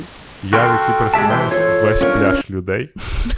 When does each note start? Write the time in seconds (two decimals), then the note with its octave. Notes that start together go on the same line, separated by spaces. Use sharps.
0.53 F#4 A4 G5 C6 F6
1.14 G#3 G4 E5 A5
1.30 E3 C5
1.51 F4 A4 C#5
2.01 C#4 D4 F4 A#4 C#5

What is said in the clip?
Я такий просинаюсь, весь пляж людей.